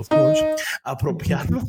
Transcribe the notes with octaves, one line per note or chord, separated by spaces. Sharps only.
D#4